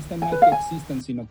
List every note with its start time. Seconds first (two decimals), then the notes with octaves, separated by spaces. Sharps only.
0.22 G#5
0.32 B4
0.42 F5
0.52 G#5